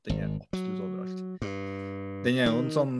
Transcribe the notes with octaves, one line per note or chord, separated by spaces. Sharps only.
G#1
F#3
G2
D#3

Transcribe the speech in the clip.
Den er absolutt overalt. Den er jo en sånn,